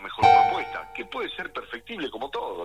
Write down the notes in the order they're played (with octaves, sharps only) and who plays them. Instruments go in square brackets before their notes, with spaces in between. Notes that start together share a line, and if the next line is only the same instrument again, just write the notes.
[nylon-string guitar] A#4 F#5 G5 A5